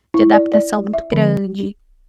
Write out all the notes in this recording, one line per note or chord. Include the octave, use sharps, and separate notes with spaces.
E4
D5
D5
E5
D3 F3 C4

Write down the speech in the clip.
de adaptação muito grande.